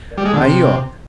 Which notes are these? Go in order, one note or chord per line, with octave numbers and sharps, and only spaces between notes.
G3
G#3
D3
C3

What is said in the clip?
Aí, ó,